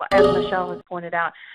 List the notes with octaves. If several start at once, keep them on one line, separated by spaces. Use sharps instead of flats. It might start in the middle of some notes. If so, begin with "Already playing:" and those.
D5
G#4
D#5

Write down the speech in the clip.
as Michelle has pointed out,